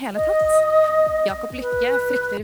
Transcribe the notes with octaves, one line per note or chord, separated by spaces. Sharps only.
D#5
B4